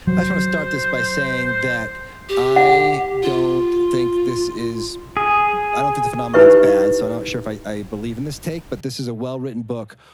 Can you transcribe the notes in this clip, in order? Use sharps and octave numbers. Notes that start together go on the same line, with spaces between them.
F#3 C5
G4
F#5
F4
G#4
D#4 E4 G4 B4 E5 C#6